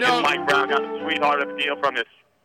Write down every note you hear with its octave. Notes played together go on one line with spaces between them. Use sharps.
E3 E4
F4
G2
G4
A3 A4
G2 B4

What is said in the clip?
because know- Mike Brown got a sweetheart of a deal from his